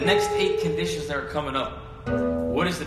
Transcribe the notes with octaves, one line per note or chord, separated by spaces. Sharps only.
G#4 A4
E2 B3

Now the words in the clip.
next eight conditions that are coming up, what is the